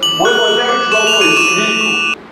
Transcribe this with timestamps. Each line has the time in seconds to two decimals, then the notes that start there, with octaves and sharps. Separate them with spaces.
0.02 D6 F#7
0.25 F#6
0.47 F#6
0.69 D6
0.92 C#6 E7
1.07 F7
1.13 F#6
1.21 D#7
1.37 C#6 E7
1.59 F#6
1.81 C#6